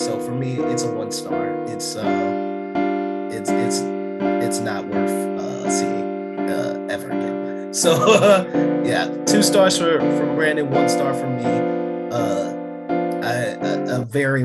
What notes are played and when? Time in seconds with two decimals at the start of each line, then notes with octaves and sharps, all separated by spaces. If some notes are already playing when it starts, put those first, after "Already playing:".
Already playing: D#3 B3 F4
0.58 D#3 B3 F4
1.30 D#3 B3 F4
2.02 G3 D4 F4
2.75 G3 D4 F4
3.47 G3 D4 F4
4.20 G3 D4 F4
4.92 G3 D4 F4
5.64 G3 D4 F4
6.37 G3 D4 F4
7.10 G3 D4 F4
7.83 D3 F3 B3 D4
8.54 D3 F3 B3 D4
9.27 D3 F3 B3 D4
10.00 D3 F3 B3 D4
10.72 F3 B3 D4 F4
11.44 F3 B3 D4 F4
12.17 F3 B3 D4 F4
12.89 F3 B3 D4 F4
13.61 D3 G3 C4 F4